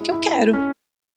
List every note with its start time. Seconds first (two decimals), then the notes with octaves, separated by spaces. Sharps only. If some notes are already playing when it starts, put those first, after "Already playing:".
Already playing: G#3 E4
0.12 E4
0.53 C#4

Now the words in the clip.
que eu quero.